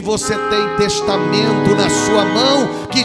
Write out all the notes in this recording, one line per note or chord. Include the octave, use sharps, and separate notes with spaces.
C4 G#4
A2 D3 B3 D#4 B4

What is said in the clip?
você tem testamento na sua mão, que